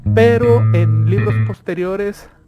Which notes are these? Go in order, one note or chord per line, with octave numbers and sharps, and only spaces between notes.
G#2
A2
A2
A2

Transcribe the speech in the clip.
Pero en libros posteriores